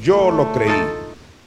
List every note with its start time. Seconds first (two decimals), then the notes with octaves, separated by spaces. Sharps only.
0.12 A3
0.67 D#4 F4 A4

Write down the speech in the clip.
Yo lo creí.